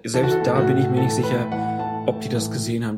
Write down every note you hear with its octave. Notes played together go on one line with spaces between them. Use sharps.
E3 A4
F#4
A4
A2
F#4
A2
E3 A4
A2 B4
E3 F#5
A2 A5
A2
E3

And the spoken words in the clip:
Selbst da bin ich mir nicht sicher, ob die das gesehen haben.